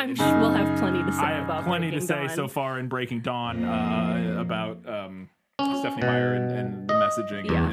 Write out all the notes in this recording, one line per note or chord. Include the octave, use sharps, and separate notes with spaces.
F#2 C#3 D#4
F2 F3 A#3
C#4
B2
D#5
E2